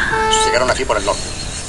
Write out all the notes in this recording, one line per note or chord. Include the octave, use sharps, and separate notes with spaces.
A4